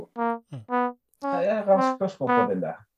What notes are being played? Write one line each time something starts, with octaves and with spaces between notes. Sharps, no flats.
A#3
B3
C#4
C4
B3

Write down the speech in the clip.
Da. Mm. Jeg har et spørsmål på den der.